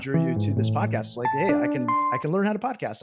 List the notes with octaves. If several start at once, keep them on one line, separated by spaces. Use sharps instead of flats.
E3
G#2
A2
A5
D4
C6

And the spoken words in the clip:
drew you to this podcast. Like hey i can i can learn how to podcast.